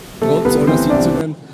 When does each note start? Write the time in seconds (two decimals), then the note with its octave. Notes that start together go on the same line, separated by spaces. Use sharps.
0.22 C3 A3 A4
0.44 C2 B3 B4
0.67 E3 C4 C5
0.90 C2 D4 D5